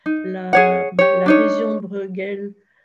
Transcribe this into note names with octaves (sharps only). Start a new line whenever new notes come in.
D#4
G#4 C#5 F#5
G4 C#5
D4 D#4 C#5